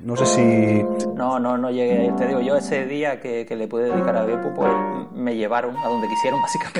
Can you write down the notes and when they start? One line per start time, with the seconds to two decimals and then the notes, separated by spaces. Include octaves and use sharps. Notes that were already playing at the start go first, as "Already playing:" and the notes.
0.16 E3 G#3 A3 F4 A#4 C5
1.89 G3 A3 B3 C#4
3.89 F#3 C4 F#4 C#5
4.27 F4
4.60 G3 D4 F4 F#4 A#4 C#5
5.75 A#5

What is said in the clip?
No sé si... No, no, no llegué a ir. Te digo, yo ese día que, le pude dedicar a Bepu, pues me llevaron a donde quisieron básicamente.